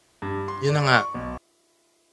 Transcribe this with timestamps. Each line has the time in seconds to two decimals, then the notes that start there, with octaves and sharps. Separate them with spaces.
0.22 G2
0.48 C6
0.69 D5
0.92 C#6
1.14 B1